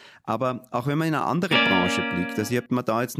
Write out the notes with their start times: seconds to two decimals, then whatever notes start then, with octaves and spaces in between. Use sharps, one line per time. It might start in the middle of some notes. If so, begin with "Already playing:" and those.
1.52 A#3 C#4 D5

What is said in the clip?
Aber auch wenn man in eine andere Branche blickt, also ich habe mir da jetzt